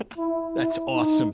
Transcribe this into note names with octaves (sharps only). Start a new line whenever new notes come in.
E4
E4
D#4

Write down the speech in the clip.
That's awesome.